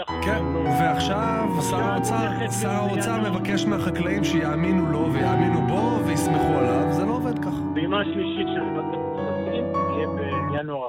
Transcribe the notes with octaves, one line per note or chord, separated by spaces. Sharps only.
E2 B5
C#3
C#3
E2 F#5
E2
C#3
F#3 A#4
A#2
F#3
A#2 G4
A#2
A#2
G2 G4
G2
F#4
G2
G2 E4
G2
F#3
D4
D3 E4
E2
D4
F#3
D3 D4
E4
F#3
D4
E2
F#3 E4
A#2
A#2
G4
F#3 F#4
A#2
F#3
E3 D4
F#2
E3 G4
F#4
E3 E4
E3
D4
F#2
F#3
D3
F#2
F#2
D3
D3
D4
G2 E4
G2 E4
F#4
D3
G4
D3 A#4
D3
B4
G2
F#2 C#5
E3 C#5
D5
E3
F#2 C#6
E3
F#2
D3 C#6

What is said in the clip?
החקלאים כן, לא... ועכשיו שר האוצר, שר האוצר מבקש מהחקלאים שיאמינו לו ויאמינו בו ויסמכו עליו, זה לא עובד ככה. פעימה שלישית של ועדת מכסים תהיה בינואר